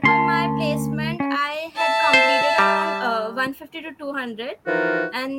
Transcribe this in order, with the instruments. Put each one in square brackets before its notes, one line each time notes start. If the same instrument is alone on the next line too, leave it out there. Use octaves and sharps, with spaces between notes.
[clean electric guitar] D2 A#4 A5 [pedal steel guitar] C#4 C6
[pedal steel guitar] C#4
[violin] E5 A5
[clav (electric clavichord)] C5
G3
[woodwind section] E3 F3 D#4 F4 F#4 A#4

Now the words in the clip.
to my placement i had completed around uh, 150 to 200 and